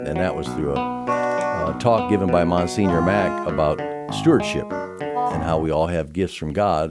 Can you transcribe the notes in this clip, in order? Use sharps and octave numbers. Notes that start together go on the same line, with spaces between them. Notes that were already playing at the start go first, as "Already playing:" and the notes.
Already playing: B2
F#3
B1
B3
B2 D4 F#4
F#3
B1
B3
B2
F#3
D4
G#1 F4
G#3
F#2
D3
G#1
G#3
F#2 D4
D3
B3
G#1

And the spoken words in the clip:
And that was through a talk given by Monsignor Mack about stewardship and how we all have gifts from God.